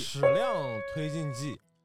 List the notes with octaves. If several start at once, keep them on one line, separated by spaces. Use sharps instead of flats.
C#5